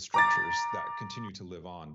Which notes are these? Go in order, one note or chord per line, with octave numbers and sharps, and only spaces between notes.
A#5 D6 A6